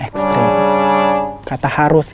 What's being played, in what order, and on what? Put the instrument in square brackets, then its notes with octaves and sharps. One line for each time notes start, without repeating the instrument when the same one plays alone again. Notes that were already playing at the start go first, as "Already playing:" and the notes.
[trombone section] C#3 G3 C#4 D4 G#4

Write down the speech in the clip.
ekstrim. Kata harus